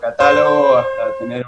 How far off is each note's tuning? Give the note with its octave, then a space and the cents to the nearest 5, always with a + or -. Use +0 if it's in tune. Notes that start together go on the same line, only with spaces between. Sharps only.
C5 +5
C5 +30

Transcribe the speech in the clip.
catálogo hasta tener